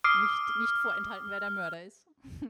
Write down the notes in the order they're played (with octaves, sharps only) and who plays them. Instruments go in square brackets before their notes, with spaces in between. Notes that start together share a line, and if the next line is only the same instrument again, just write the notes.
[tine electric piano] D6 D#6 C7 [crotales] F6